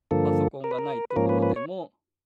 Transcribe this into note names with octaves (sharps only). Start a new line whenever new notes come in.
G2 D3 F3 A#3 A4
A#4
B4
A#4
B4
G#2 F3 A#3 C#4 A#4
B4
B4
C#5